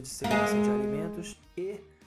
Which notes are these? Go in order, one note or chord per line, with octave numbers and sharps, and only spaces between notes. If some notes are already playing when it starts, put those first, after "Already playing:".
A#3
G#3